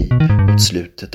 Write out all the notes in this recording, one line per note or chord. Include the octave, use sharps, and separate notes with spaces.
B2
D#3
G#2
G2
G#2